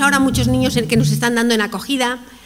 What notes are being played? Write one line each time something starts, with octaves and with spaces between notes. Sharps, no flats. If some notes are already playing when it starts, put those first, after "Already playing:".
Already playing: G3
C#4
C4
E2 B2 A3 B3
G#3 A#3
F#3 G#3
F#3 G#3
D#3
D3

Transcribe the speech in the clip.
ahora muchos niños que nos están dando en acogida,